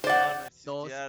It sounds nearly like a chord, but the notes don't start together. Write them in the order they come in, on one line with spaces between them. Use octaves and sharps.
C5 D5 F#5